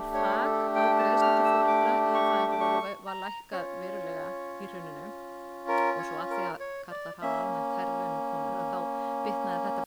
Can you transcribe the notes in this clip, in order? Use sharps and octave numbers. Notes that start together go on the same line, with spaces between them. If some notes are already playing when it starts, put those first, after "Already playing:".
Already playing: A3 D4 G4
C#5
A4
G5
A5
F6
E6
D6
C#6
D6
C#6
A#5
C#4 F4 C#5
A#4
C#5
A#4
C#5
D5
A#3 C#4 E5